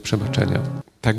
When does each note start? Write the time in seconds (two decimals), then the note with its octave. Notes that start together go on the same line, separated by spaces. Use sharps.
0.17 A1 C3 C4 C#4